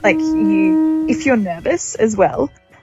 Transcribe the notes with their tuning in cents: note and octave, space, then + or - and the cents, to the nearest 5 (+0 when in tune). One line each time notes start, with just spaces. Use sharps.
D#4 +20